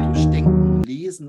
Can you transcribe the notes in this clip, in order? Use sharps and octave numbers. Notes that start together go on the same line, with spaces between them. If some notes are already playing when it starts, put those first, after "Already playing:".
Already playing: D#2 D#3
D#2
F#3